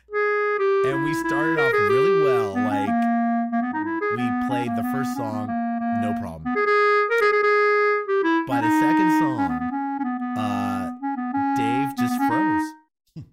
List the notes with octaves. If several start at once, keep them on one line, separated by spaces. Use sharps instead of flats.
G#4
G4
E4
E4
A#4
G#4
G4
B3
C#4
A#3
A#3
B3
D#4
E4
G#4
B3
C#4
A#3
B3
C#4
B3
A#3
A#3
B3
G#4
G#4
A#4
G#4
G#4
G#4
G4
E4
C#4
D#4
C#4
B3
B3
C#4
C#4
B3
B3
C#4
B3
C#4
B3
B3
C#4
D#4